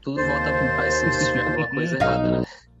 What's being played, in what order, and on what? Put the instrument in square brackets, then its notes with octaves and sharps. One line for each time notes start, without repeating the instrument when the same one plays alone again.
[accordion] D#2 C5 [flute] A6
[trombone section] B1 [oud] D#4 F5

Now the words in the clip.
Tudo volta pro pricing se tiver alguma coisa errada, né?